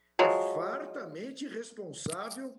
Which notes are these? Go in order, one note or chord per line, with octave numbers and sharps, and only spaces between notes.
F3 F#3 G#3